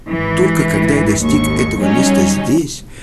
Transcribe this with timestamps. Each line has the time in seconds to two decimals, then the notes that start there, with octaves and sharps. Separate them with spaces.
0.11 G#1 E3
1.22 G#1 D#2 C#6
1.80 F#3 G3 C#4 D#4